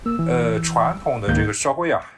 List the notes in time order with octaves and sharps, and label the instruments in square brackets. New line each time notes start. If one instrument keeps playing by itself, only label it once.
[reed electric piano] A#3 [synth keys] E6
[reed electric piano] E3
[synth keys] C#2 D#3 A#3 [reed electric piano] G#2 G6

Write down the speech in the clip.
呃，传统的这个社会啊。